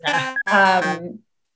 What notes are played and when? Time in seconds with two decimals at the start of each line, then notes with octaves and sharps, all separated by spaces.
0.07 D4
0.13 C4 G#5
0.24 G5
0.36 G#5
0.47 G3 G#5
0.65 G3
0.82 D#3 G5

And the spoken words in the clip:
Yeah. Um,